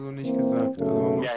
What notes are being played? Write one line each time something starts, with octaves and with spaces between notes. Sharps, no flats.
E3 A#3 C4
B1 F#2 C#3 A3